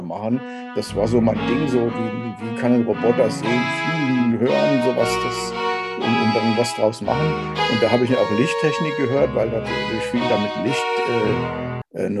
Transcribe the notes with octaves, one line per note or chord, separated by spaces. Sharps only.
B3
A#1 G#2 E3
A#3 C#4
B3
A#3
E2 C#3 F#3 B3
E4 G#4
D#4 F#4
A#1 A#2 F#3 F#4 A#4
F#4 A#4
E4 G#4
D#2 D#3 G#3 F#4 A#4
G#4 B4
A#4 C#5
C#2 B2 G#3
G#4 B4
D#4 F#4
F#4 A#4
E2 B2 G#3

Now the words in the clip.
machen. Das war so mein Ding, so wie, wie kann ein Roboter sehen, fühlen, hören, sowas, das und, und dann was draus machen. Und da habe ich auch Lichttechnik gehört, weil natürlich viel damit Licht äh, eine